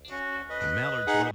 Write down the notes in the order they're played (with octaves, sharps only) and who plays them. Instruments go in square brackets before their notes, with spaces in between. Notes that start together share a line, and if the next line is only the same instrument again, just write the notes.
[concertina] C#4 [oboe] F#4
[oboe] B4 [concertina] D#5
[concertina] D#4 G#4 F#5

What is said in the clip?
Mallards, one of